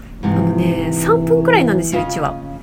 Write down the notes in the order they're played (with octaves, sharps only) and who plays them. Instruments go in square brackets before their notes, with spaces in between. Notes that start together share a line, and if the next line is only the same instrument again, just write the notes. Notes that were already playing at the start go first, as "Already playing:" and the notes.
[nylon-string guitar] G#2 C3 [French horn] E3
[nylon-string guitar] C#3 F4 D#5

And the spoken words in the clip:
あのね3分くらいなんですよ1話。